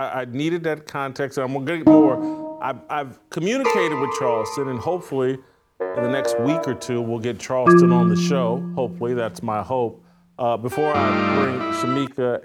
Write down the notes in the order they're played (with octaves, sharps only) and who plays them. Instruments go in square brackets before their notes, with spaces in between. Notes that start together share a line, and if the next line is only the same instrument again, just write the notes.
[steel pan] D#4
[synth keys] A4 A#4 B5 C6 D6 D#6
[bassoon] F#2
D4
A#2
E4
[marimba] F3 F4 D6 G#6
[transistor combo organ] G4
G2 A3 D#4 F4 D6
E4